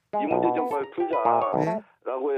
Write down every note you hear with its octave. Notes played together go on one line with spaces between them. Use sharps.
G#3
B1
B2
B3
A4
A#5
G4
B4
A#2
C#5
B1
A3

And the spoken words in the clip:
이 문제 좀 빨리 풀자라고 네.